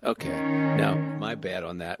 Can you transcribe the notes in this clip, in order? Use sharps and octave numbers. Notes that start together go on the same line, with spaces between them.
D#3 C#4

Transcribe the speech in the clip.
Okay. No, my bad on that.